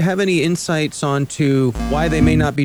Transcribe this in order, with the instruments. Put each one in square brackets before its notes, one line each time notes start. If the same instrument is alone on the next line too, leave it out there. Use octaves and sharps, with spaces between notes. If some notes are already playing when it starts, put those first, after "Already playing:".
[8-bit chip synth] A1 A#3
[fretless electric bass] D1 F#2 B3